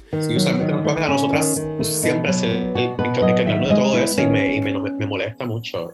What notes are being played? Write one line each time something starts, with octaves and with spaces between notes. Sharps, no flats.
D#3
F#3
D#3
A3
C#4
D#3
D#3
A3
B2 D#4
F#3
B3
B2 F#4
B2 B4
F#3 D#5
D#3 E5
G#3 D#5
B3 E4
D#3 C#4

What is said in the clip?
Sí, usualmente nos toca a nosotras siempre encargarnos de todo eso y me, y me, me, molesta mucho.